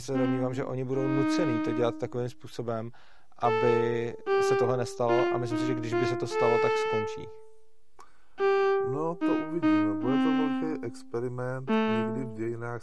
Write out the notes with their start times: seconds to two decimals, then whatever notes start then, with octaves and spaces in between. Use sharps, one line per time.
0.15 C4
0.97 D#4
3.45 A4
4.28 G4
5.09 F4
5.51 D#4
5.93 F4
6.33 A4
8.40 G4
9.22 D#4
9.63 D#4
10.04 C4
11.69 A3